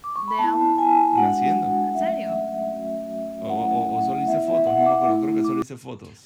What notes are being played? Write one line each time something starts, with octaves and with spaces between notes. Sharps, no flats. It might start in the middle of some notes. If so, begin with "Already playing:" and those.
D6
C#6
B5
B3 E4 A5
G#5
G#3 D4 F#4 F#5
F#3 A3 C#4 E5
F#5
E5
F#3 A3 C#4 F#4
F#3 A3 C#4 E4 F#5
F#5
B3 E4 E5
E5
F#5
D6
A3 E4
D6